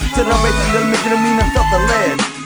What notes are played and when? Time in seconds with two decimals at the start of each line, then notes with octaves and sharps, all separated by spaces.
0.12 C#4
0.25 A3
0.46 B4
0.68 E5
1.04 A5
1.59 A5
1.77 C5
1.92 E5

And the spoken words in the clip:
To the base under making a mean and felt the lead.